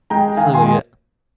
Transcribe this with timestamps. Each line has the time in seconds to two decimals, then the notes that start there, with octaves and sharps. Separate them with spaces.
0.10 G#3 G5 A#5
0.37 D#3 F5 G#5
0.54 G#5 C6
0.62 G#3